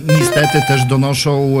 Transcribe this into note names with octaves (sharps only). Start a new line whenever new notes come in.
C5
F4
D#5
G5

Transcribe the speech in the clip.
Niestety też donoszą